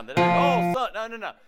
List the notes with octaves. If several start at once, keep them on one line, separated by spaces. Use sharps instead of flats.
F3